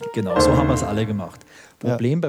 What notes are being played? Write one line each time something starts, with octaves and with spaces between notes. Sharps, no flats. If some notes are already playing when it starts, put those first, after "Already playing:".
Already playing: A#4
D5
D#2 D3 A3 C4 C5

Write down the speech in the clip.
Genau, so haben wir es alle gemacht. Problem ja.